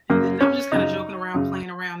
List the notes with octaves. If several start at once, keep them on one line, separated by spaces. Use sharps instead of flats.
F#2 C#3 A#3
C#4
F#2 C#3 D#4
F#2 C#3